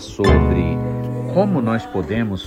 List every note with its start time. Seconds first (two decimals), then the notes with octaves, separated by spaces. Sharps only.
0.24 D2 B2 G#3 C6 A6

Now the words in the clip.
sobre como nós podemos